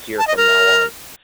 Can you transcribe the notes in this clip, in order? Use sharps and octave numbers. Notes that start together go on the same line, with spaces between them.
A5
D#5
A#4